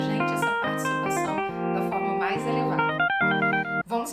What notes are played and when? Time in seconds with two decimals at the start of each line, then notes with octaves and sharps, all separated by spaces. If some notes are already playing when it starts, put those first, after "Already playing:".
Already playing: D#3 C4
0.20 F4
0.42 A#4
0.64 D#3 C4 D#5
0.85 C5
1.06 G4
1.17 F4
1.28 D#4
1.38 G4
1.49 F3 A#3
1.92 G4
2.35 D#3 C4
2.79 A#4
2.89 D#5
3.00 F5
3.10 G5
3.21 D#3 G3 A#3 F5
3.31 G5
3.42 F5
3.53 G5
3.65 F5